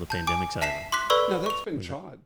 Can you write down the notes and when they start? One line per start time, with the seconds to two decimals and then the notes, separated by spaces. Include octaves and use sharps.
0.10 A5 G6
0.27 G#5 D6 D7
0.61 E5 A5 B6 C7 E7
0.92 C6 D6 F#6 B6
1.10 A4 B4 D5 B5 C#6 E6
1.46 C#6 F7